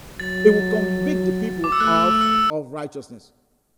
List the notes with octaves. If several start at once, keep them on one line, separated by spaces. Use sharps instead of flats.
F#3 A6
D6
E6
A3 F#6
E6
E6